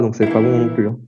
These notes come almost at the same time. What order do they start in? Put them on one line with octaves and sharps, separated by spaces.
E4 A#3 E3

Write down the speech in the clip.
donc c'est pas bon non plus. hein.